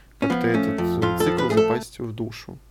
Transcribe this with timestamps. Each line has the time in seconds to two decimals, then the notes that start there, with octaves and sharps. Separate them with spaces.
0.22 C#4
0.30 F3 B3
0.54 A3 C#4
0.78 F2
1.02 F2 F4
1.20 A4
1.26 F3
1.38 B4
1.50 A3 G#4
1.57 A4